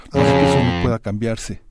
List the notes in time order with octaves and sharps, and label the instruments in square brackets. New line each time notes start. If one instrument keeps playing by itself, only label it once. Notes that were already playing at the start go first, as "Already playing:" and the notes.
[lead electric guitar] F2 [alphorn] C#3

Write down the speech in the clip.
para que eso no pueda cambiarse.